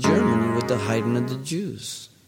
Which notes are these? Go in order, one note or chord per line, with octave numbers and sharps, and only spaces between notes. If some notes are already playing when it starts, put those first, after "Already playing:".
F#2 G#3